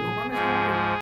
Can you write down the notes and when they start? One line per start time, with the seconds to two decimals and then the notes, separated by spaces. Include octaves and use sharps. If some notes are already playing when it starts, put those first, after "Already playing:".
Already playing: G#4
0.31 G#2 F3 G#4
0.70 G#4